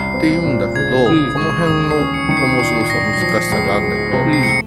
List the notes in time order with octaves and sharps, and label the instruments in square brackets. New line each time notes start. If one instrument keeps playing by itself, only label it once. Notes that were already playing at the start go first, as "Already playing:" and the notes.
Already playing: [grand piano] C2 [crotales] C7
[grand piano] C4
A#2
[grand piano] C#3 [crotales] G#6
[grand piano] C#3 [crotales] D#6
[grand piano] G#3 [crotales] C#6
[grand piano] D#2 [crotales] D#6
[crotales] C7
[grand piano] C#4
[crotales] C#7
[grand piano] D#3 [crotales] C#7
[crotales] C7
[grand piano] A#2 [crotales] C7
[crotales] C7
[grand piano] A#2 [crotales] A#6
[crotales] A#6
[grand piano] F3 [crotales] C7
[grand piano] C#2 [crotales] C7
[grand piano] G#3
C3
[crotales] C7
C#7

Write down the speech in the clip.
ていうんだけど、うん。この辺の面白さ難しさがあるんだけど、うん。